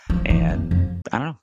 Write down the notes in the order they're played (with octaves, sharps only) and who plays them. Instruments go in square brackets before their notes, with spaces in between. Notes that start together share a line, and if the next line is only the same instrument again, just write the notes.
[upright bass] F3
E3
F2
F2